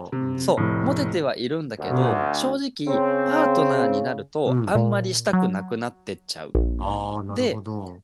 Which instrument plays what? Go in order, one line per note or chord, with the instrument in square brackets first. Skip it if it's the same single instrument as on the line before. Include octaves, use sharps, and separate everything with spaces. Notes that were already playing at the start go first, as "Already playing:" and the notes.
[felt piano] C3
F1 A2
[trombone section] D2
[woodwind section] C#3 [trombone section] C4
[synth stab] A#2
F#3
A#1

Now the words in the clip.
うんそう、持ててはいるんだけど、うん正直、パートナーになると、うんあんまりしたくなくなってっちゃう。ああ、なでるほど。